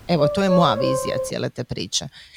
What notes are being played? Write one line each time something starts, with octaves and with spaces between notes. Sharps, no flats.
D5
C#5
C5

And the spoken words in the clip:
Evo, to je moja vizija cijele te priče.